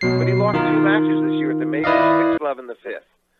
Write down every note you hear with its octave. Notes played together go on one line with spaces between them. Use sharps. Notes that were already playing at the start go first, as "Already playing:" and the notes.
B2 F#3 C7
D#3 F4 A#4
E4 B4 D5 D#5 F5